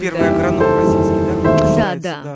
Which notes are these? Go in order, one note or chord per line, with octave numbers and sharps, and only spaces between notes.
F#1 E2 D#3 G3 E4 G4
A4 C5
F#1 E2 D#3 G3
E1 D#2 D#3 A3 C5 E5